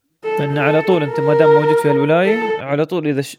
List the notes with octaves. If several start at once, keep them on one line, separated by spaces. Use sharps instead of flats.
A4
A4
A#4
A4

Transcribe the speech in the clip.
فان على طول أنت ما دام موجود في هالولايه على طول إذا